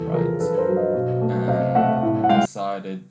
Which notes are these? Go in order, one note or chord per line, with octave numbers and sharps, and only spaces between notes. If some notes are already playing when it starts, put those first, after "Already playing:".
Already playing: E2 A4
F3 G#4 A#4
G2 A4 B4
A#4 C5
F#3
D#5 F5
B2
A3
C3 D#5 F5
A3 E5 F#5
A2
F#5
G#3 F5 G5